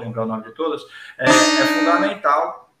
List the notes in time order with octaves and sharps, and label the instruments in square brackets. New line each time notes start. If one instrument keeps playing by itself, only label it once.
[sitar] D4 D#4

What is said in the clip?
lembrar o nome de todas, é, é fundamental